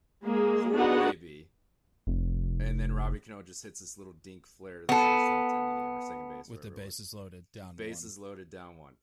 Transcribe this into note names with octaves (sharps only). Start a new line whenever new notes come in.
G#3 A#3 G#4
B3 D4 D#4 F#4 G#4 F#5
F1
B3 A4